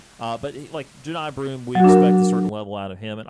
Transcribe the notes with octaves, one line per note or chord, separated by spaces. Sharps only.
F#3 D4 F#4 A#4